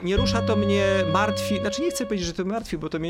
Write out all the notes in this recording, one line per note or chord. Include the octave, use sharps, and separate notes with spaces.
G2 C#5